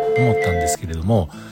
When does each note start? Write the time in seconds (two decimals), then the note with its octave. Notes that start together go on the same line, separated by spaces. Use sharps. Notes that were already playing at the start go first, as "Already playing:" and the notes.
Already playing: A4 C5 F5
0.16 C7
0.41 C5 F5 B6